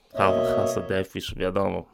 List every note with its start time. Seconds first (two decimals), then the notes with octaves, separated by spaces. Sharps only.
0.15 B2 A#3 C#5 D#5 E5